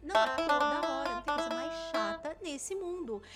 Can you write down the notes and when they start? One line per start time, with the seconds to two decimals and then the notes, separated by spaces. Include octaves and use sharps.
0.15 A3
0.26 C4
0.38 E4
0.49 D4
0.60 D4
0.83 E4
1.05 F4
1.28 D4
1.38 E4
1.51 E4
1.94 E4